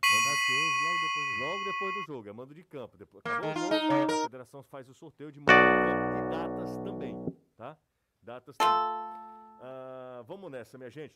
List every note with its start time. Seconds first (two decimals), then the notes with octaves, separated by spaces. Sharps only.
0.03 C#6 B6 C7 D#7 F#7
3.25 A#3
3.43 D#3
3.56 F4
3.71 D#4
3.90 C#3
4.09 A#4
5.48 B1 F#4 D5 D#5
8.60 A3 F4 A4